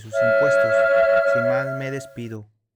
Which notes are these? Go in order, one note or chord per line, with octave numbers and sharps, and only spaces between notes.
C#5 E5 F6